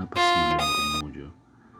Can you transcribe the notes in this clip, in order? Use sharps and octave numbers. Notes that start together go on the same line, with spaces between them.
F4
D#6